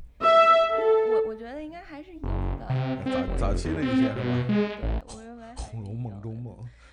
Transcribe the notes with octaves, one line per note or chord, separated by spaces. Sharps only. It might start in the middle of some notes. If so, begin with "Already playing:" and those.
E5
A4
F#1
C3
C4
F1
E2
C4
B2
G#3
A1